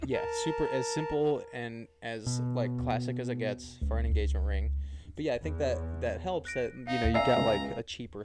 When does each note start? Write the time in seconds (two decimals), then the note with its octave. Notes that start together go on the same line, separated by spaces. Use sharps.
0.13 A#4 A5
2.27 B2
3.82 C#2
5.43 E2
6.45 F#6 A#6 D7
6.87 D#4 F5
7.14 D5 E5 F5 G#5 A#5 E6 C7
7.37 C#2